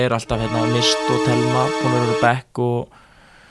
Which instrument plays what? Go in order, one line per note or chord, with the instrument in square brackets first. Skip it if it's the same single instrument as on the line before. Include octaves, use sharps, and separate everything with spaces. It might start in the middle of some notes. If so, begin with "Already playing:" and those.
[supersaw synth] D#4 A4 A5 C#6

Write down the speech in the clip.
er alltaf hérna Mist og Telma búin að vera á bekk og,